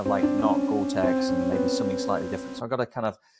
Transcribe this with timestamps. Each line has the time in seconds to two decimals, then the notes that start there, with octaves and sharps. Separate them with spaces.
0.05 C4
0.23 D4
0.39 C#4
1.03 C4
1.28 C#4
1.40 C#4
1.52 B3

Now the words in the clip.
of like not Gore-Tex and maybe something slightly different. So I got a kind of